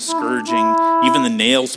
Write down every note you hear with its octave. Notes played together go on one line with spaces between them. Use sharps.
E4
D4
E4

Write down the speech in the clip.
scourging, even the nails